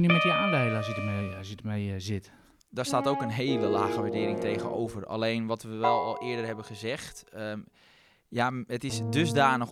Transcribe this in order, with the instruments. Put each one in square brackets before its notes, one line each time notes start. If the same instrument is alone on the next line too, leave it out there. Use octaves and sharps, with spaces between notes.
[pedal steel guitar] D5 D#5
[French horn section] C#4
[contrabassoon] A#2 [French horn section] E4 G#4
[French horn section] F#2 F3
[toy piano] G#4 A#4 F5 F#5 B5 C#6
[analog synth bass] A2 [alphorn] A#3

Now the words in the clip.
nu met die aandelen als je ermee, als je ermee eh, zit. Daar staat ook een hele lage waardering tegenover. Alleen wat we wel al eerder hebben gezegd. ehm, ja, het is dusdanig